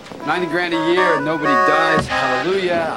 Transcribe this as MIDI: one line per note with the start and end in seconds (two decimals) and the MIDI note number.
0.21 0.56 64
0.72 0.92 63
0.72 0.92 73
0.96 1.18 63
0.96 1.18 73
0.96 1.18 74
1.19 1.43 71
1.44 1.99 66
1.44 1.99 73
1.44 1.99 75
2.10 2.42 60
2.10 2.42 75
2.10 2.42 80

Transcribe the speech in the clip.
90 grand a year and nobody dies. Hallelujah.